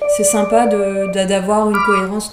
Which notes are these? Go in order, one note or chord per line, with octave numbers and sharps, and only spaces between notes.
D5
B5 D6 F6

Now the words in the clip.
C'est sympa d'avoir de, une cohérence.